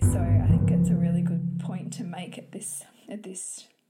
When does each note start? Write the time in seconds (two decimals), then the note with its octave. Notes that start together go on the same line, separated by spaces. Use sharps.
0.02 G#1 G2 B3
0.49 C#3 E3 F3